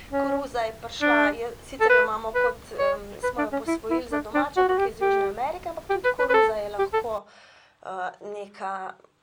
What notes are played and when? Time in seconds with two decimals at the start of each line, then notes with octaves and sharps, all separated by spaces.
0.12 C#4
1.02 D4
1.81 A4
1.90 B4
2.35 B4
2.78 C#5
3.23 B4
3.38 D4
3.52 C#4
3.67 E4
3.90 E4
4.12 D4
4.34 D4
4.57 F#4
4.68 F#4
4.78 G4
5.01 G4
5.90 G4
6.04 B4
6.19 B4
6.29 B4
6.34 A4
6.78 G4
6.93 A4